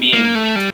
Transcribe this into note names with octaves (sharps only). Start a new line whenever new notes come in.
A#3
A3
G3